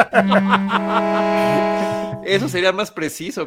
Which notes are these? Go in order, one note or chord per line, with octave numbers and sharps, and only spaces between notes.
G3
G3 G#3 E4